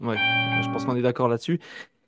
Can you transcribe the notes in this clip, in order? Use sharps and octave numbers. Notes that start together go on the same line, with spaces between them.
A#2 G3 C#4 G5